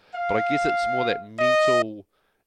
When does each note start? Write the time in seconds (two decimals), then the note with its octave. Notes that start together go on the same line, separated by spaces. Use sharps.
0.15 F5
1.39 D#5